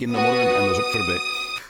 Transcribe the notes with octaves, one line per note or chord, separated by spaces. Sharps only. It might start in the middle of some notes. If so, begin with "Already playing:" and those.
B3 F#4 D#6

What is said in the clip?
in de morgen en dat is ook voorbij.